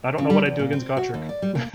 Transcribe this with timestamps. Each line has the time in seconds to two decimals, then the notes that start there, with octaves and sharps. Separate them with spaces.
0.18 C#3
0.30 G3
0.46 E2
0.59 A#2
0.73 C4
0.97 F#4
1.14 D#2
1.29 D5
1.42 G3
1.55 A#3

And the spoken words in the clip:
I don't know what I'd do against Gotrek,